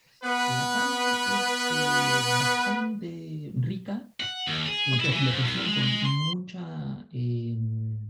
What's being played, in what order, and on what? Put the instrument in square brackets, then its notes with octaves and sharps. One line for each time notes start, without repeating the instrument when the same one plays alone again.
[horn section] B3 B4
[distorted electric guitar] F#5
D#2
G#4
E4
E3
F2
C2
G#3
G#3
C6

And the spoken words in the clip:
La carne es eh, bastante rica, eh, porque la cocinan con mucha, eh,